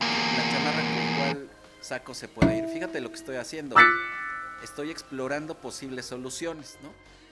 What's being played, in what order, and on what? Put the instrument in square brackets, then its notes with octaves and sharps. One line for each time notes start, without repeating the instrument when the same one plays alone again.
[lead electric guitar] E2 A#3
[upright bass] E4
[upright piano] D6 E6 F#6 A6 B6 C#7